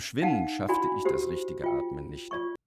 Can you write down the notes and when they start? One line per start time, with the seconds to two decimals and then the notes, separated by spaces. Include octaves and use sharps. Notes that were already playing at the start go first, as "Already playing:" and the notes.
0.22 D#4 F5 F#5 A5
0.68 E4 F#4 D5 G#5 B5 C6
1.05 F#4 G4 C5
1.64 F4 G5
2.31 F4 D5 C#6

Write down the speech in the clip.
Schwinnen schaffte ich das richtige Atmen nicht.